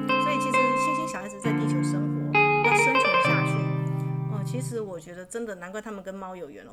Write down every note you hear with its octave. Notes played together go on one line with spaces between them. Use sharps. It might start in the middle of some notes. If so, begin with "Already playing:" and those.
Already playing: D3 G#3 C4
C5
C5
D3 F3 A#3
G#4
A#4
G#4
A#4
C5
D5
C5
C3 D#3 G3 D5